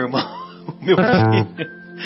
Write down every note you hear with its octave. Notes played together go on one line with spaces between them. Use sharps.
F#3
A3
B3
F#3
A2